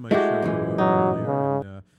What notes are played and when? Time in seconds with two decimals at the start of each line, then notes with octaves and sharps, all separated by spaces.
0.11 G#3 A3 E4 F#4 G4
0.42 F#2 A#2 E3
0.78 F#3 D#4
1.25 C#3